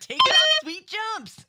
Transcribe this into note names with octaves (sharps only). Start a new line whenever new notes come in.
C6
C5
D#5